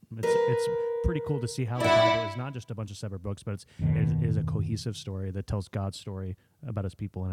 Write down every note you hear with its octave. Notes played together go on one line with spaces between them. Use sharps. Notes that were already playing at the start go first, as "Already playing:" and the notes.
A#4 B4
E4 D5 F#5
F#1 D#2 B2 D#3